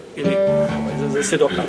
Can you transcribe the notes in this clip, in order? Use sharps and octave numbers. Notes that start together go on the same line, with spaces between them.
G3 D5
D2
D2 C#5
D2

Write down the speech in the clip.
ili ovaj, za, za svjedoka.